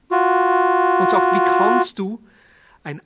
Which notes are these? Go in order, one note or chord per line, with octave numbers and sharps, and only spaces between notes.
F4 F#4